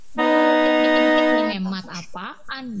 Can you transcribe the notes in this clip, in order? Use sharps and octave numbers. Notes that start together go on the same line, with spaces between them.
B3 D#4